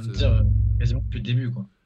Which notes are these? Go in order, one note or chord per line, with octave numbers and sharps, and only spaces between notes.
A#1 D#2 G#2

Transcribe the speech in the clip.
Dire, euh, quasiment depuis le début, quoi.